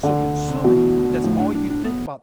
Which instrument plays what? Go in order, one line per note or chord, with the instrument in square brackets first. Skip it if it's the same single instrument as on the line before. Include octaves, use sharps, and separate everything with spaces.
[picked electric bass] D2 [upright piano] D3
[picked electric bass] D2
D2
C3
[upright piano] B2 [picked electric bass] E3
[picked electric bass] D2
D2
D2
[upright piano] A2 [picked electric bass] F3
[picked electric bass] D4
D4
D4
B3